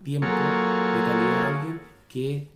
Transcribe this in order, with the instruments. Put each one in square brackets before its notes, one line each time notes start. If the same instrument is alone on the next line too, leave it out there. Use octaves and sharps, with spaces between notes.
[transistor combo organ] F#3 A#3 F4 G#4 A4 C#5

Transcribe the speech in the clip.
tiempo de calidad a alguien que